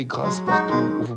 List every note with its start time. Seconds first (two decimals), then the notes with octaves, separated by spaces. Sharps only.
0.23 F#3 G#3
0.47 G#3 D#4 F#4
0.69 D#3 G#3